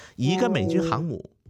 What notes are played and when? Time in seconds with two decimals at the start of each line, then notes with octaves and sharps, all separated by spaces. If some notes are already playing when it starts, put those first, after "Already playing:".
0.24 F#3
0.63 E3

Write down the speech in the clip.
一个美军航母，